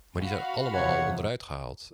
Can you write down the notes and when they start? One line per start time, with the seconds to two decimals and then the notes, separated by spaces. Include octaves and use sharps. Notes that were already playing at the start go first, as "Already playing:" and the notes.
0.21 F#4 F5 B5
0.74 E2 C3 C#5 F#5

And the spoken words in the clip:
Maar die zijn allemaal al onderuit gehaald.